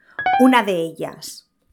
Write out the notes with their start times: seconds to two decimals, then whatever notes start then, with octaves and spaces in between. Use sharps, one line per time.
0.19 G#6
0.26 F#5
0.33 G5